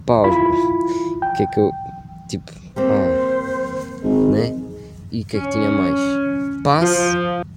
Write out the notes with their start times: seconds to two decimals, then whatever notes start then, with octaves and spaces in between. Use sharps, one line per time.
0.24 E4 F4 B5
1.22 G5
2.76 G3 A#3 C4 C5
4.03 G#1 G#3
5.35 C#4
6.81 F3